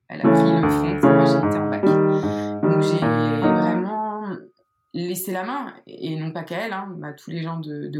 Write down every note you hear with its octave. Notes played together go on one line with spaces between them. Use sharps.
C#3 E3 A3 C#4
D2
C#3 E3 A3 C#4
G#2
D#3 G3
G#2
D#3 G3
A#2
F#3 A#3 D#4